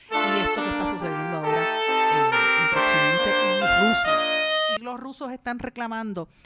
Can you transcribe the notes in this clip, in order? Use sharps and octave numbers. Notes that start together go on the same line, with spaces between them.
A3 D4 F4 A4
G3 A#3 D4
A#3 F4 G4
A3 D#4 G4 A4
C4 D#4 G4
C4 G4 A#4
A3 D4 G4 C5
A#3 D4 G4
A3 C4 F4 F5
A#3 D4 F4 D#5